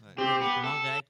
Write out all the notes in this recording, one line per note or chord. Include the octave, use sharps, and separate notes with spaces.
C4 G4
B3
A4